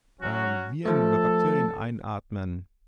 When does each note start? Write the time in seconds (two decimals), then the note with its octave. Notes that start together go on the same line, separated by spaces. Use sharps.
0.22 F#3 C#4 F#4
0.85 F3 A3 A4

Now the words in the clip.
äh, Viren oder Bakterien einatmen,